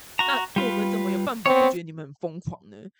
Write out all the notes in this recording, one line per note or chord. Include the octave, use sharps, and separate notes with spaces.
F#4 A#5
G3 F4 B4
B3 C4 C#5